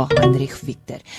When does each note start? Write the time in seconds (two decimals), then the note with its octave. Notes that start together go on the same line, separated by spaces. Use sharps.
0.11 A#4
0.17 D5
0.23 F#4